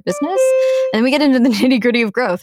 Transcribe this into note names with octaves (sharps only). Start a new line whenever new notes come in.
D5
C5